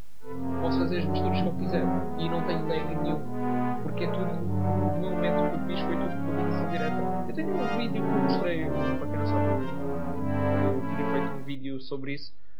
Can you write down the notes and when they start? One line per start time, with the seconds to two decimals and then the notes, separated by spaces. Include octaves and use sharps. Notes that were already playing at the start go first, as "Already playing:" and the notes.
0.23 F2 C3 F3 A#3 A4 B4
0.52 G#4
0.81 F#2 D3 F#3 G#4
1.39 F2 C3 D#3 F#3 G4
1.69 G#4
1.98 D#2 D#3 G#3 B3 G#4
2.26 G#4
2.55 D2 D3 F3 G4 A4
3.14 B2 G#3 B3
3.42 G#4 A#4
3.71 A#2 F3 G#3 G#4 A#4
4.01 A4 B4
4.30 G2 D3 F#3 G#4 A#4
4.58 G4 A4
4.88 D2 D3 F3 A3 D4 C5 D5
5.16 C#5 D#5
5.46 D#2 D#3 G3 C4 D#5 F5
5.75 E5 F#5
6.03 G#2 F3 G#3 C#4 F5 G5
6.32 E5 F#5
6.61 E2 B2 F#3 D#5 F5
7.20 D#2 D3 G3
7.48 D#5 F5
7.77 C3 D#3 F#3 A3 C#4
8.35 D2 C3 D#3 D5 E5
8.65 C5 D5
8.94 G2 E3 A3 D4
9.52 E2 C#3 F3 A#4 C5
10.09 G2 D3 G3 C4 E4 A4 B4
10.38 G#4 A#4
10.67 A2 F3 A3 C#4 E4 G4 A4
10.97 G#4